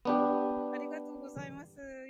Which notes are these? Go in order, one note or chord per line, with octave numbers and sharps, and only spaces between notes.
B3 D4 G4